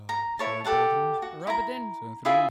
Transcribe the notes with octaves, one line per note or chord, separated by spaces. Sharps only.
A#5
E4 C#5 A5
G4 A4 F#5 A5
F#4
E4 A#5
E4 F4 G#4 E5